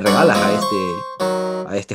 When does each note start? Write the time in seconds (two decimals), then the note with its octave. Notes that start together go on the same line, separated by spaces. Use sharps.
0.06 D3 G3 C#4 A4 B4 D5
0.34 E3 F3 G#3 B3 C4
0.61 C5 C#6
1.20 D#3 F#3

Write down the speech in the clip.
regalas a este, a este